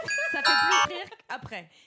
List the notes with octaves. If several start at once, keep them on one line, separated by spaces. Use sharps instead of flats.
G#6 D#7
G#5 B5 E6 F6 G6 A6
G#5
A#5 B5 C#6 D6 C#7 F#7